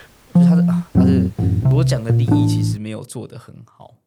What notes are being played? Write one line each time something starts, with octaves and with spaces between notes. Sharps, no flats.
F3
F2 A2 F#3 C4
A1 F#2
C2 C3
A#2
A1 D4